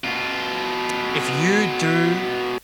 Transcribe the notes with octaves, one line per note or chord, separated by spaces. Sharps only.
B2 F4